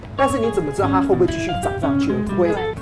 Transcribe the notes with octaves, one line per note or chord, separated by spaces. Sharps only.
C#5
G#4
C#4
B2
E4
F5
G4
C#4
G#3
G3
G#4
A4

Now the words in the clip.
但是你怎么知道它会不会继续涨上去，而不会